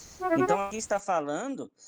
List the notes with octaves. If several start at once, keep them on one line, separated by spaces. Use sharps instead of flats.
F#4
E4
F#4
G#4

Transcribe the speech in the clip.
então, aqui está falando